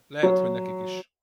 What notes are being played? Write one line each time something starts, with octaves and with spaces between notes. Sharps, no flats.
F#3